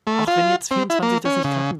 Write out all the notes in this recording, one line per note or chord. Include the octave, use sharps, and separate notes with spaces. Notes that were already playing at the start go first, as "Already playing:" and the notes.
A3
F4
C4
E4
A#3
C#4
C#3